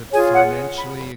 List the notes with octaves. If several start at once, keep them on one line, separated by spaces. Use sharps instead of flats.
F4 G#4 C#5 G#5
F#5
B5